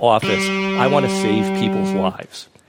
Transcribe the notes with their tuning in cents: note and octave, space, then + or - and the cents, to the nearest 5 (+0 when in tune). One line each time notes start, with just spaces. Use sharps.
G3 -25